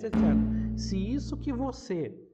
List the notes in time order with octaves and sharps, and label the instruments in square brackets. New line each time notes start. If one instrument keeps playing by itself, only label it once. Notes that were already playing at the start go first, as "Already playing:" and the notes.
[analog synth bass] A#1 [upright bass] A3 C#4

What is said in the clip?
sim. etc. Se isso que você